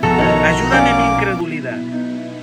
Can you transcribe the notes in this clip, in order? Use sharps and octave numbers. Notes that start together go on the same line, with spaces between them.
B1 F3 F#4 A4 A#5
D#3 C#5
A#3 C#4 D5 D6